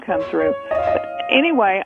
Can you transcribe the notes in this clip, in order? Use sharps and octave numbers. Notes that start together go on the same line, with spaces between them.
C#5
C#5
D#5
F5
D#5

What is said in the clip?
come through. But anyway,